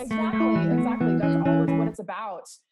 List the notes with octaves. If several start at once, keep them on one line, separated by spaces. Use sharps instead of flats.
A3
A3
E4
E3
B3
A3
E3 B3
E3 C#4
E3 C#4
E3 C#4